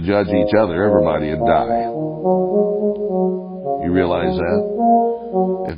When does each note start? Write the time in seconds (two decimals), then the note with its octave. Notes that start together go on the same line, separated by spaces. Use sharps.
0.27 G#2
0.83 G#2
1.39 A#2
1.67 A#2
1.95 D#3
2.24 F#3
2.52 G#3
2.80 G#3
3.08 F#3
3.65 C#3
3.93 C#3
4.21 F#3
4.49 G#3
4.77 A#3
5.33 F#3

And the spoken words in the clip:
judge each other, everybody would die. You realize that? If